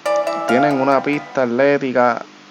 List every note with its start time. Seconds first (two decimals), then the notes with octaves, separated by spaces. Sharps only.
0.06 E3 D5
0.27 E3 E5
0.49 E3 F5
0.70 B3
0.92 G3
1.13 B3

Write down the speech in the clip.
Tienen una pista atlética